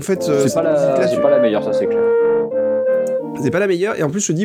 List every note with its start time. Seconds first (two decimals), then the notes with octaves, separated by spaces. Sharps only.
0.14 A2 F3 A3 C4 C5
0.48 A2 F3 A3 D4 D5
0.82 D3 F3 A#3 D#5
1.15 D#3 A#3 D4 D5
1.50 D3 A3 C4 C5
1.83 A2 A3 C4 A#4
2.18 D3 F3 A3 D4
2.51 A2 A3 D4 C5
2.85 D#3 G3 A#3 C5
3.19 D#3 A#3 D4 A#4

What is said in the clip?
fait, c'est pas, la... pas la meilleure, ça c'est clair c'est pas la meilleure. Et en plus, je te dis,